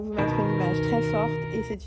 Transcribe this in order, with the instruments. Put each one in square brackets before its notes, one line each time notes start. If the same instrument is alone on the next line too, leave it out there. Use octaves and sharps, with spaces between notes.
[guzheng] B2 [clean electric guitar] D#3 [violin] A#4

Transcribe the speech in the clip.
vous mettre une image très forte et c'est